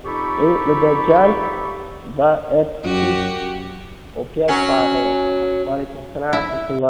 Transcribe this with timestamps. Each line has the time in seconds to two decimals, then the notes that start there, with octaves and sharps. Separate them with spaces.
0.05 F2 D#4 G4 A4 B5 C#6
2.84 F#2 F#4 G4
4.48 F#3 C#4
6.33 E4